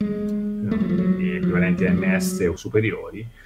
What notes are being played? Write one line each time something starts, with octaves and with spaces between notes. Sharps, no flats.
G#3
A3
F#3
F3
F#3
F3
F#3
G3
F#3